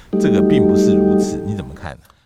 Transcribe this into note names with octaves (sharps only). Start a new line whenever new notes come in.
F#3 G3 A3 D#4 G4